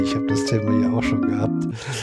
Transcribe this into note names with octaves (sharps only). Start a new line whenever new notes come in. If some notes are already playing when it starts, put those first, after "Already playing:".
Already playing: C#4 G#4 B4
C#4
G#4
C#5
B3
B3
C#4
E4
E3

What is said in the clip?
Ich habe das Thema ja auch schon gehabt.